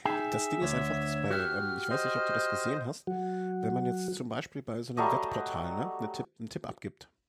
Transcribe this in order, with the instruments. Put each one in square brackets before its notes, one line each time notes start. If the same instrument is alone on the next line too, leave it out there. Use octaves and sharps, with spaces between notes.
[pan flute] D#4 [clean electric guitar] G#4 G5 [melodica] E5
[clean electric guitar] D2 [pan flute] C#5
[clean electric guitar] F#4 G4 [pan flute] F6
[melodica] C5 D#5
[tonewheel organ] F#3 F#4
[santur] F#3 G3 A3 D#5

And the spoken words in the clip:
Das Ding ist einfach, dass bei, ähm, ich weiß nicht, ob du das gesehen hast, wenn man jetzt zum Beispiel bei so einem Wettportal ne, eine Tipp, einen Tipp abgibt,